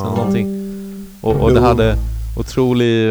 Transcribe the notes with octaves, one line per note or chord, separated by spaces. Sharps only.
G3
C#2
A1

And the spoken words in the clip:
eller någonting? Och, och det hade otrolig,